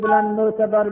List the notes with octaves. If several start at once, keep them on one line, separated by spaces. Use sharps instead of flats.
G#5 C#6 F#6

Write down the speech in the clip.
bilan mo'tabar